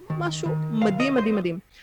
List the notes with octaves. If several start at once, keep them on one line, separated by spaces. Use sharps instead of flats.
D#3
D#3
C2 F5
D#5
C5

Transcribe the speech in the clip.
משהו מדהים, מדהים, מדהים.